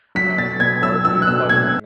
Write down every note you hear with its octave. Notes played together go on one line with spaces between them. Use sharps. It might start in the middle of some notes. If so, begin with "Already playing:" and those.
F#3 B6
B2 A6
B2 G#6
F#3 E6
F#3 E6
F#6
B2 E6
B2 G#6